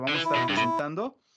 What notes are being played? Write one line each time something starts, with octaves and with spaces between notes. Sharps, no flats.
D3
E3
E4
B2
G2
A2 E4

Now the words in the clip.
vamos a estar presentando